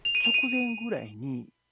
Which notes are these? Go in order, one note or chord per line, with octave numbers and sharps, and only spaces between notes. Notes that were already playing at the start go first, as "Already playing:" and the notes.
F7
D#7
F7
D#7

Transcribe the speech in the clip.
直前ぐらいに、